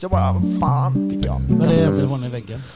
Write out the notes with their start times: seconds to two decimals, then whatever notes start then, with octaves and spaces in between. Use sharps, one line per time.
0.12 F#2
0.39 F#3 A3 D4
0.67 C3
0.95 G3 D4
1.21 C2
1.49 B2 F#3 A3
1.76 G2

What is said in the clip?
Så jag bara, "Ah, fan fick jag. Men Kasta det, telefonen i väggen.